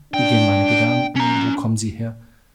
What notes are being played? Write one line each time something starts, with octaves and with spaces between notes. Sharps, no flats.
D4 G5
C#4 A#5